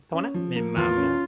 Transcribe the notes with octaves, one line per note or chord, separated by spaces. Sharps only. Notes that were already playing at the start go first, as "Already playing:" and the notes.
C#4
F3
A#3
E2 F4
C#4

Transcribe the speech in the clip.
¿Está buena? Me mamo.